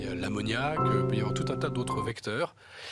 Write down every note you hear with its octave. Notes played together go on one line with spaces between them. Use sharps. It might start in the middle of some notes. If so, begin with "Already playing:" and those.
Already playing: B2 A3 C4
C3 F#3 C4 E4 C6 E6
C6